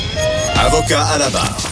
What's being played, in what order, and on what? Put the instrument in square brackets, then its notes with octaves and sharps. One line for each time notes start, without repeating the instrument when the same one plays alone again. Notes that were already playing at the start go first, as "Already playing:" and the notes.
[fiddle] D#5
F5